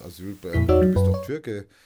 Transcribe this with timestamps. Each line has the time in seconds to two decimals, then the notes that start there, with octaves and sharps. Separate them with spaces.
0.53 F2 A#2 E4 B6
0.68 E2 D#4 F#4 C#5 D5 E6
0.81 F#3
0.96 F#2 B4
1.14 C#5